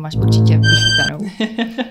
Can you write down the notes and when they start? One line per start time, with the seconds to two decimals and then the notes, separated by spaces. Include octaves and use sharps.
0.15 A1
0.66 G6